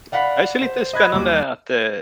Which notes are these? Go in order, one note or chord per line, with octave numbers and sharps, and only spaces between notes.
D5 F5 F#5 B5 B6
C5
D#5 B5 F#6 G#6 A#6
D#2 G3 D6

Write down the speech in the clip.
Då. Det är så lite spännande att eh,